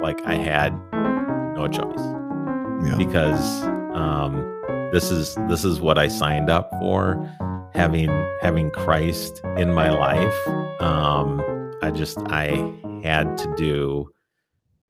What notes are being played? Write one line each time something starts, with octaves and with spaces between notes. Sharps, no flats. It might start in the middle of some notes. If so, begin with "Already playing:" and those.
Already playing: E4
E3 G#3
F#2
E3 G#3 A3
C4
C#4
C3 D#4
D#3 F#3
G#4
F#4
E4
C3 D#4
C#4
D#3 F#3 C#4
C4
A2 C4
F#3
D#4
A2 C#4
E4
F#3 D#4
F#4
C3 E4
F#3 A4
C5
C3 C#5
F#3
A2
F#3
A2
F#5
F#3 E5
F#2 F#5
D#3 F#3
F#2
D#3 F#3
F#2 C#5
E3 G#3 C5
F#2 C5
E3 G#3
F#2 C#5
D#5
C#5
D#3 F#3 D#5
C#5
D#5
F#2 C#5
D#3 F#3
C3 C5
C#5
C5
D#3 G#3 G#4
C5
C3 A4
D#3 G#3
G#2
E3 G#3
G#2
E3 G#3
F#4
G#4
A4